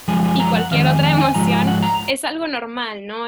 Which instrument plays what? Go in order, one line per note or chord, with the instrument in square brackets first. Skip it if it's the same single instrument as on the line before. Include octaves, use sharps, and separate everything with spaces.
[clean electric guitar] F#2 F3 G#3 G#5
G#5
A#5
F#5
F2 D#3 G#3 F5
G#5
G#5
G#5
G#2 F3 G#3 A#5
G#5
F#5
A#5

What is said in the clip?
y cualquier otra emoción es algo normal, ¿no?